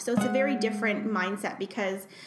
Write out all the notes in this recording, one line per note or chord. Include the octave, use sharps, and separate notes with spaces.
G#3 F#5